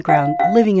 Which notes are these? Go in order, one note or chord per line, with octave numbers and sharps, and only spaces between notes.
F5
F5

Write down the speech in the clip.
ground, living